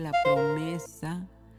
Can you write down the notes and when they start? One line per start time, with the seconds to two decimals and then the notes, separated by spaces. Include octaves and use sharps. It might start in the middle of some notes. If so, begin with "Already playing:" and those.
0.14 F5
0.25 C5
0.36 A#4